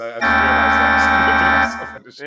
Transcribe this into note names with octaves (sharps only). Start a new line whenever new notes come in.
D#2 A3 C#4 G5 A6 A#6